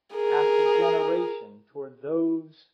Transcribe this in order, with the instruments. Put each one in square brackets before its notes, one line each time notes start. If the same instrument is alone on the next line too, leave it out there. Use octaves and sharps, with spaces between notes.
[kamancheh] G#4 A#4